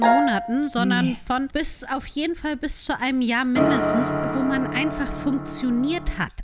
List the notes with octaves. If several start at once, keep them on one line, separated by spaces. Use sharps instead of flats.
F5 G#5 A#5
F#1 D2 E4 D#5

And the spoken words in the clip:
Monaten, sondern Nee. von bis auf jeden Fall bis zu einem Jahr mindestens, wo man einfach funktioniert hat.